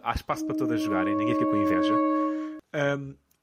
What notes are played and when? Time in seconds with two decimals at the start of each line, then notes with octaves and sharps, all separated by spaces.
0.34 D#4
0.80 C#5